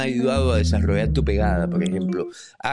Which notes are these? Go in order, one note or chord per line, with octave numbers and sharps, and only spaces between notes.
A#3
A#3
E2
E2
G#3
D#3
C#2
C#2
F3
F3
F#3
F#3
F4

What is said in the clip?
ayudado a desarrollar tu pegada, por ejemplo.